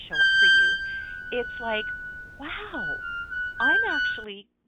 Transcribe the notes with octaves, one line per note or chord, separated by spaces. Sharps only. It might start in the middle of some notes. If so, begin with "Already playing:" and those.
G6
F#6
F#6
F6
F#6
G6
F#6